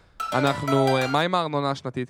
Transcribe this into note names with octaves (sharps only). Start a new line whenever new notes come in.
E6
D4
B5
E5
G5
F6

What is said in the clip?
אנחנו, אה, מה עם הארנונה השנתית?